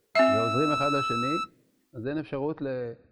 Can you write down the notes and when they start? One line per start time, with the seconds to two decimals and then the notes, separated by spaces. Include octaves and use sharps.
0.15 C4 E5 E6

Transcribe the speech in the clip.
ועוזרים אחד לשני, אז אין אפשרות ל,